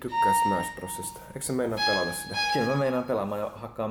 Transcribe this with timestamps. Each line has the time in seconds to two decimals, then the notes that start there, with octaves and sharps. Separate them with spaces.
0.10 A#5
1.78 G#5
2.34 G#5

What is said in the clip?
tykkää Smash Brosista? Eikö sä meinaa pelata sitä? Kyllä mä meinaan pelaamaan ja hakkaan